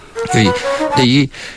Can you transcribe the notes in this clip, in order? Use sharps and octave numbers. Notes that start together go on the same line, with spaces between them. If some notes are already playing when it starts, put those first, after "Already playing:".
A#4
F#5
B4
C#5
D#4
A5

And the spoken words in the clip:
여기 근데 이